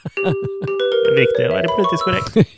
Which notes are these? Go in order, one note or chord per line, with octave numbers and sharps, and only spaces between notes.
G4
G4
B4
A#4
A#4
B4
C#5
E5
B5
C#6
E6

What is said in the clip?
Det er viktig å være politisk korrekt.